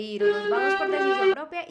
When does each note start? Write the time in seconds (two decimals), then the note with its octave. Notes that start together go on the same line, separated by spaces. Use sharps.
0.20 G#4
0.56 G4
0.91 G4